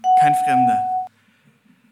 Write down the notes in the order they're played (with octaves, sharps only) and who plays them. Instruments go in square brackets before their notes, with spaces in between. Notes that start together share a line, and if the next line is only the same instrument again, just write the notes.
[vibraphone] F#5